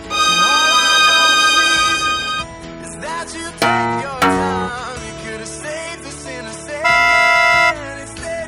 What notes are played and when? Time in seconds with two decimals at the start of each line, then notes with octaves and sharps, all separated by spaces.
0.13 D#6 G6
3.62 A#2
4.22 F#2
6.84 F5 B5 E6